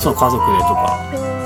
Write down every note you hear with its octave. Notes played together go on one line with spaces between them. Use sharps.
G#4 B4
A5 C6
A#4 A#5 B5
F5 B5
D#5 F#5 B5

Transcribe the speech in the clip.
その家族でとか。で